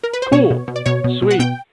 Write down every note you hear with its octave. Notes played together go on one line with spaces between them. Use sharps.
A#4
B4
C5
B2 C#5
B2
B2
D5
B2 C#5
B2
B2
F#5
B2 G5